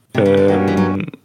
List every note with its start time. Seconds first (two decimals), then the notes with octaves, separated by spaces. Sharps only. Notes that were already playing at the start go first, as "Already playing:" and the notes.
0.14 C3
0.26 C#3
0.37 D3
0.48 B2 D#3 G3 A#3 C#4 F#4
0.68 E3
0.77 F#3